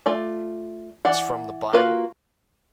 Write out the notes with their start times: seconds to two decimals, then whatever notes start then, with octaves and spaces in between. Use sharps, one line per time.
0.06 A3 F4 D5
1.05 E3 D5 F#5
1.73 A#3 F4 F#4 B4 F5